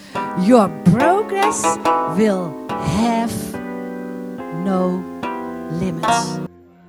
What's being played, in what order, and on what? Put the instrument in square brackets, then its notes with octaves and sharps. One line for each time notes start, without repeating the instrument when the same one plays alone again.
[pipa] G3 [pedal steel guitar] G#3 B3 D#4 G4
[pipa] F3 [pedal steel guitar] G#3 C#4 F#4 A4 C#5
[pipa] D#3
E3
[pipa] E3 [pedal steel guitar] C4 D#4 F#4 A4
[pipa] E3 [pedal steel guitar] F#3 A3 D4 G4
[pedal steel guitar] F#3 B3 D4 G4 B4
C4 F4 G#4 C5
[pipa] G3 [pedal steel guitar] B3 E4 G4 C5
[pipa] A3
[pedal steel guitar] D#3 F#3 B3 [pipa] A#3